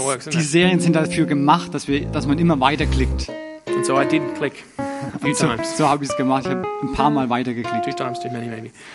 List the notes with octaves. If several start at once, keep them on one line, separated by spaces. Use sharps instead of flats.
F3 C#4
A1
C2
D#4
G#3 F4
G2 D4 D#4
C#4
B4
E4
D5
F#3
G#4
A3
F4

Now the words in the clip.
works. die? Serien sind dafür gemacht, dass, wir, dass man immer weiterklickt. And so I did click a few Und so times. so habe ich es gemacht. Ich habe ein paar Mal Two weitergeklickt. times too many, maybe.